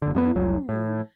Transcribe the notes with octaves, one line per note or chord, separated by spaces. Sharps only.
F#1 D3
F2 G#3 B3
F1 C2 F#3
A2